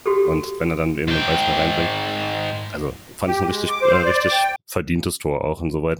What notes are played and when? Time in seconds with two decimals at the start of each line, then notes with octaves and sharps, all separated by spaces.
0.06 F#4 G4 A4
1.08 G#2 G5
3.27 G4
3.47 G#3
3.69 D6
3.82 C5
4.05 D5
4.30 G5